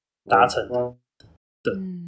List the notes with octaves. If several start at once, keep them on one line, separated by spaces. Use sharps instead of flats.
G2
B2